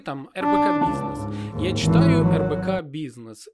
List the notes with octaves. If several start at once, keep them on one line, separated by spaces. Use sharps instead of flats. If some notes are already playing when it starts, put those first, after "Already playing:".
D4
C#2
G#2
D#2 G#2
G#1 E3
F#3